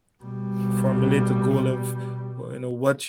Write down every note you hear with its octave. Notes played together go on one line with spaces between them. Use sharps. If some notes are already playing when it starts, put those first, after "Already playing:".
B2 G3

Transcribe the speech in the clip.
Formulate a goal of you know what